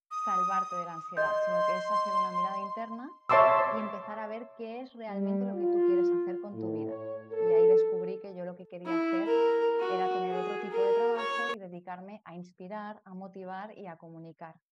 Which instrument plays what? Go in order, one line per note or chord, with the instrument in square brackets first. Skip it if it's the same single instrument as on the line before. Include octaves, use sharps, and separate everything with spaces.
[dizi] D#6
[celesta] D#5 G6 [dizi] C6
[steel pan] C#5 E5 A5 C6 D6 E6
[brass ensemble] G3
F4
A2
C#5
A4
[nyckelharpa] E4
A#4
F#4
G#4
A#4
C#5